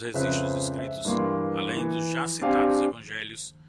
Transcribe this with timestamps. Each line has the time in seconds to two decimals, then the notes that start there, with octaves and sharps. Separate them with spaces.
0.14 F2 C#3 B4 C5 E5 F#6
0.79 E5
1.05 G2 E3 A#3 C6
1.77 E3
2.41 C4 D4 G4 F5 G#5